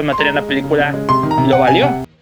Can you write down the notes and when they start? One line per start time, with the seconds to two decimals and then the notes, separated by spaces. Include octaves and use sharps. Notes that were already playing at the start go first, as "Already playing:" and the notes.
0.13 C6
0.18 G#3 A#5
0.35 G#3
0.49 C#3
0.64 C#3
0.79 C#3
0.93 G#3
1.09 C3 C6
1.23 D#3
1.31 A#5
1.38 C3
1.52 C3 F#5
1.67 C3 G#5
1.82 C3 F#5